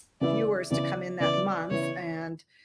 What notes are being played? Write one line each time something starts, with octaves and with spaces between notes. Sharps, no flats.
C#3 E3 B3 E4 D5
C#3 E3 B3 E4 D5
C#3 E3 B3 E4 D5
C#3 E3 B3 E4 C#5